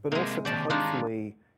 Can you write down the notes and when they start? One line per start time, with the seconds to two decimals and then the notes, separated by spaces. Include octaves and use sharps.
0.12 C3 G#3 A#3 G#4
0.45 D#2 G4 D5 A5
0.70 D#3 G#3 D4 D#4 F4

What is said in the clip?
but also to hopefully